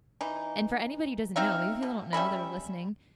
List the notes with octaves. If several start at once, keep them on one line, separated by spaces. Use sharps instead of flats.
E3 D#4
C4 D#4 E5 F5
B2
G3 C#4 E5 B5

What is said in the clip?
And for anybody who doesn't know, maybe people don't know that are listening,